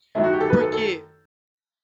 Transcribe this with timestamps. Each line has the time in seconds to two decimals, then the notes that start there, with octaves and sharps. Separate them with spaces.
0.15 F#2 D#3 F#3 A3 E4
0.24 F#4
0.33 G4
0.40 A4
0.50 B4
0.61 A4
0.73 A4